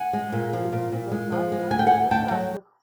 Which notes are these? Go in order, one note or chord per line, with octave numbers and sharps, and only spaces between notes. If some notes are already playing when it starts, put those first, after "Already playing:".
Already playing: F#5 G#5
G#3
A#2
F3
A#2
A#2
G#3
F3
G#3
D2 G#5
G5
F#5 G#5
D2
D2 G5 A5
F#3